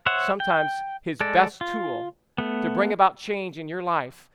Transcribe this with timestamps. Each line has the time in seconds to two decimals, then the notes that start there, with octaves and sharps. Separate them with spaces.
0.06 C5 C#5 E5 F#5
0.40 G5
1.21 G#3 A4 D5
1.61 F4
2.38 A3 B3